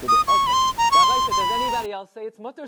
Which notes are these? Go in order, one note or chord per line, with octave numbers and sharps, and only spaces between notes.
D#6
C#6
B5
C6
A#5
C#6
C6
C6
B5
A#5